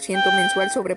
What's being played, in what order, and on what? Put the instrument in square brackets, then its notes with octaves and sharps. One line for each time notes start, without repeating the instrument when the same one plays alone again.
[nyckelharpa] G5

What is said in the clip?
ciento mensual sobre